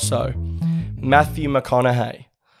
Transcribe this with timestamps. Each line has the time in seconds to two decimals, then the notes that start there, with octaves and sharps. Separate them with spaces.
0.03 G#2
0.21 C2
0.35 E2
0.61 E3
0.80 G#1
0.98 G#1
1.13 F2
1.27 A#1